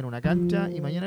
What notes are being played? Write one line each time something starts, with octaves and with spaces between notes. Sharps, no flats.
F3